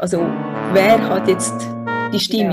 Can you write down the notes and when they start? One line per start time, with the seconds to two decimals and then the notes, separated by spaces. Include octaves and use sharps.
0.16 D3 D#3 A3 B3 C#4
0.52 A2
1.24 A#2 C#5
1.87 G#2 A#4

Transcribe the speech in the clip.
Also wer hat jetzt die Stimme?